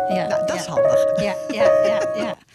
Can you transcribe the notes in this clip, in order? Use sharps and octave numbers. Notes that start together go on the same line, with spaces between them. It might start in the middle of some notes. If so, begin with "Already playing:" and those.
Already playing: C#5 F#5
D#5
D#5
D#5
C#5
D#5
C#5
C#5
D#5